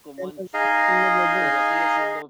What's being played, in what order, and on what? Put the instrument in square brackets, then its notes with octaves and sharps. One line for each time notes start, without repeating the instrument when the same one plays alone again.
[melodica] D#4 G#4 D#5 F5